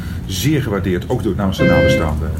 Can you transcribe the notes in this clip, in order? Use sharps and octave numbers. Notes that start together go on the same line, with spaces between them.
C#2 C3 E3 C5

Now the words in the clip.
Zeer gewaardeerd, ook door namens de nabestaanden.